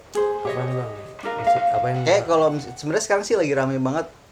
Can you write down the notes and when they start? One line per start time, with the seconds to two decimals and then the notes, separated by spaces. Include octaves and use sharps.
0.15 G#4 C5
0.45 G4 C#5 D#5
1.23 D4 F4 A#4 F5
1.47 F5
1.94 F#5
2.47 F#5